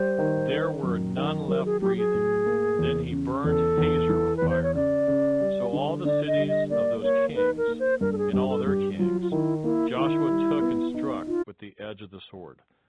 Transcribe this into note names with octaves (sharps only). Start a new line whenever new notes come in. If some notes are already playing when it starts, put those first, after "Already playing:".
Already playing: G3 C5
D#3
D#3
F#2
D#3
F#3 A#4
G#4
F#3 G4
G#4
A2
A#3
E2
C#3
E2 A4
E2
E3
B4
E2
C5
C#5
C#3 D5
C#3
G3
D3
D3 D5
D#5
G3
D#5
A#3 D5
A#3 C#5
D#4 B4
A#4
A#3
C5
G2 A#4
A4
G#4
G2 G4
A4
G2 G4
F#3 F4
F4
D#3 E4
A#3 E4
D#3 E4
G3
B3
D#4
D#4 F4